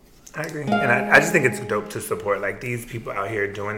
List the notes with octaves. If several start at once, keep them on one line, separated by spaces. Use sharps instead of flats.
G#3 F5